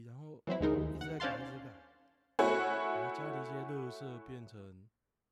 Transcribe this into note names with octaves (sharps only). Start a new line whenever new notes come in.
E3 F#3 C4 E4
D2 E3 G#3 D#4 A#4
D#2
F#5
C#4 C5 D5 F5 A5 C6
A3 E4 F#4 C#5 G#5